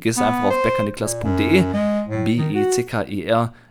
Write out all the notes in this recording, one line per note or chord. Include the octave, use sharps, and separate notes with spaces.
B3
C5
A#2
F#2
G#3
A2
D#3
F#4